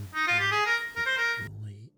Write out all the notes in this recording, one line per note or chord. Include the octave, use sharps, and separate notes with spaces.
D#4
F4
G4
G#4
A#4
A#4
C5
A#4